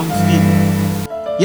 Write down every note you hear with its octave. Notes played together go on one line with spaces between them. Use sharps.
G2 E3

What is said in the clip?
um filho, e